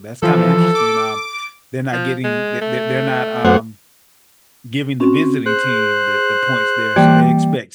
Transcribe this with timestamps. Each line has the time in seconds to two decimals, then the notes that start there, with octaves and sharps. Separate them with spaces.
0.23 E3 F3 A4
0.75 D6
1.93 F3
2.24 G#3
2.61 A3
3.45 F#2 A3 B3 C5 F#5
5.00 C4 C#4 F#4
5.46 G#4 C5 F#6
6.96 E3 G3 A#3